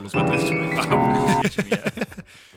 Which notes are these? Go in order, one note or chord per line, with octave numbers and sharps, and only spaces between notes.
D#2 C#3 E3 G3 E7
D#7
C#7
B6
C#2 B2 G#3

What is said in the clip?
Lo Fate swipe. swipe up 10.000.